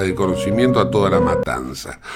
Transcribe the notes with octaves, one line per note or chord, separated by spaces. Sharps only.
B2 A#4
C#5
G3 C4
B2 C#5
G3 C4
D#3
A#4
G3 A#3 B4
C5